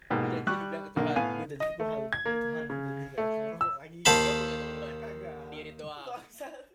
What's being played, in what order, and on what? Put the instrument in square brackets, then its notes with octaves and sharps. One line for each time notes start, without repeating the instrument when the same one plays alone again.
[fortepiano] G#2 B2 A#3 G4
G3 C#6 F#6
B1 D3 A#3
A2 B3 F5 G#5
[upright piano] D#5
A3
G#6
A#3
C#3
A3
E6
[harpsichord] D#2 C5 F5 A5 B5